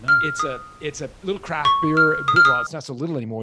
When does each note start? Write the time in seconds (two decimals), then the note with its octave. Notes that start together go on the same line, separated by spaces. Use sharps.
0.08 F6
0.39 D#6
1.65 C#6
1.97 F6
2.28 D#6
2.36 F6
2.45 D#6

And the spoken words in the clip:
No, it's a it's a little craft beer. Well, it's not so little anymore.